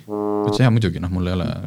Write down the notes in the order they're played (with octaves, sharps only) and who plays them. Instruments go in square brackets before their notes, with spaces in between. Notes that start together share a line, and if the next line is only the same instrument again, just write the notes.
[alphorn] G#2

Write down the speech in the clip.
ma ütlesin, jaa muidugi, noh, mul ei ole